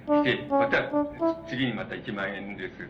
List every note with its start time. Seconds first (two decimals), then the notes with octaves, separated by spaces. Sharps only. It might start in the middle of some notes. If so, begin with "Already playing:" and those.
0.09 D4
0.51 C#4
0.93 D4
1.21 E4